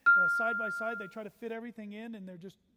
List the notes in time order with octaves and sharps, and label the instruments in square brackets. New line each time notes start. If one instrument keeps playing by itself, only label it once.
[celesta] F6